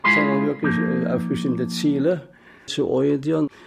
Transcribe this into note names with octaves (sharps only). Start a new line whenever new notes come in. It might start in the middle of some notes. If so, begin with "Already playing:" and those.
G#3 E4 F4 G#4 B5 C6
F3 A#3 D#4